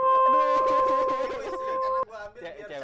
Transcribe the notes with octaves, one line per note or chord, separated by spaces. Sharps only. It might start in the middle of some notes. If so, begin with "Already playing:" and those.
Already playing: C5
C5